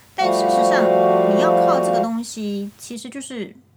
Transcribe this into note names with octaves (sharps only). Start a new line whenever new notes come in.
F3 G3 A3 F#4 F5